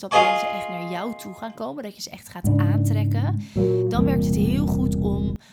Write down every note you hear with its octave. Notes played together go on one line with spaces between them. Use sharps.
F4 G#4 D#5 G#5 C#6
G#2 C#3 D4
A#2 F#3 A#3
E1 C2 A#2 A#3